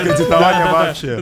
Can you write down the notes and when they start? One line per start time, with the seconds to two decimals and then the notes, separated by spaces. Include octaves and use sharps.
0.10 D5
0.20 B4
0.31 D5
0.42 F#5
0.53 A5